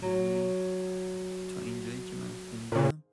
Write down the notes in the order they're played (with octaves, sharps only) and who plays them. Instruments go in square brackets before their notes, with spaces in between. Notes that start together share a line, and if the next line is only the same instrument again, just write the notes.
[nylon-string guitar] F#3
[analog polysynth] A#2 C#3